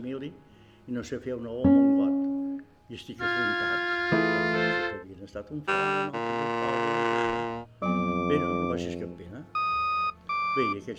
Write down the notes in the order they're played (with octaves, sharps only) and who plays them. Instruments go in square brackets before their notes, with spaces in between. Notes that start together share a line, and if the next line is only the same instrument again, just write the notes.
[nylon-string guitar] C#4
[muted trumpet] F4 [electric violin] F6 G#6
[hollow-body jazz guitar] E3 A3 E4 [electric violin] G#4
[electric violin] A4 C5
[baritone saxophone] G3
A#2
[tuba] F2 [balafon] F#3 B3 [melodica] D6
[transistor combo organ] D#6
D6